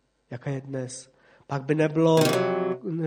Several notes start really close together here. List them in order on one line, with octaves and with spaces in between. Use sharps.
E3 D#3 F2 C3 F#3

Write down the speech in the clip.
jaká je dnes. Pak by nebylo